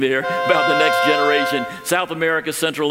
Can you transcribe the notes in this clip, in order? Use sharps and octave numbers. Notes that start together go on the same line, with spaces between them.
C5 F5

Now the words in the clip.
there about the next generation, South America, Central